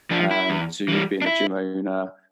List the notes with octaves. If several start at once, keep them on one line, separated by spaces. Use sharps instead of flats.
F3 D4
E4
E2
E3 G3
D4
E4